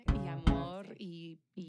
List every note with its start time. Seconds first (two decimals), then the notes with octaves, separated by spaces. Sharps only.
0.08 C#3
0.47 C#3